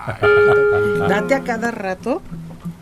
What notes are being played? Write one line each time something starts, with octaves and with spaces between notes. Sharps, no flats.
G#4 F6